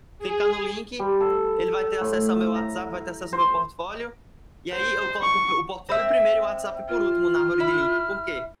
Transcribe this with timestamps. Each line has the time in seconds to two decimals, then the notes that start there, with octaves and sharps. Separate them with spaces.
0.19 G#4
0.99 G3
1.21 A4
2.01 A2
2.55 A#5
3.33 C5
4.73 C5
5.22 C#6
5.89 C4 E5
6.89 F4 F6
7.60 E4